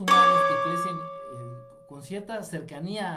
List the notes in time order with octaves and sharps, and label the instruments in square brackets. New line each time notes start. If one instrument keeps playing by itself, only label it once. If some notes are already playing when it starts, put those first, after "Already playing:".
[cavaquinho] C#5 D6